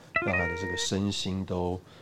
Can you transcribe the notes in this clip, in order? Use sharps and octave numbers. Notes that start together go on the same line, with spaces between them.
E5
F4
D4
D#5
A#4